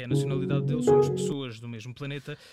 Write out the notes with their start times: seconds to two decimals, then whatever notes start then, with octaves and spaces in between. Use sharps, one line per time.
0.11 C#3
0.30 F#3
0.49 C#3
0.68 B3
0.87 C#3 G#4
1.06 F#3